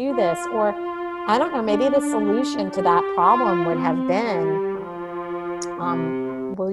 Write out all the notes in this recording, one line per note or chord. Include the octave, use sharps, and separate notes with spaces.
F4
F4
D4
G4
F4
C4
G3
F3
C3